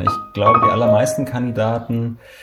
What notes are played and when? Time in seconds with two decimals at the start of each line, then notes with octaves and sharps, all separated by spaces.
0.07 D#6
0.46 C#6
0.54 D#6
0.62 C#6
0.85 D#5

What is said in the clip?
Ich glaube, die allermeisten Kandidaten